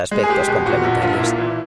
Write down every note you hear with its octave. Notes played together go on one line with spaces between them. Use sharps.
G#3
G#4
G#3 G4
B2
A#2 F#4
A#1
B1 F4
E4
A#2 F4
E3 E4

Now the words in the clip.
aspectos complementarios.